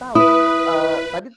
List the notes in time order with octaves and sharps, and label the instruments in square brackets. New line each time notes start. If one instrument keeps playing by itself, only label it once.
[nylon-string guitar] E4 [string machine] B4 [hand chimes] D#6